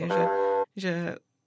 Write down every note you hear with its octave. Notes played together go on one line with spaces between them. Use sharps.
G2
G2